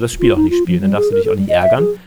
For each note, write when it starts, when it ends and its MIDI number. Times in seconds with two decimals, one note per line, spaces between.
0.20 0.34 65
0.36 0.49 63
0.50 0.66 65
0.66 0.78 53
0.80 0.96 55
0.97 1.11 68
1.12 1.21 70
1.25 1.33 69
1.38 1.45 55
1.49 1.58 75
1.62 1.74 76
1.78 1.90 68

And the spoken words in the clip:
das Spiel auch nicht spielen. Dann darfst du dich auch nicht ärgern,